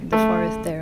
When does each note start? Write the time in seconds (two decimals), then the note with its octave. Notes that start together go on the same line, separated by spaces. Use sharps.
0.12 A3